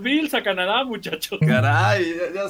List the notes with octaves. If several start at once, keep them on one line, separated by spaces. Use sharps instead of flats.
D#3
A3
A2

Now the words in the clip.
Bills a Canadá, muchachos. Caray, ya, ya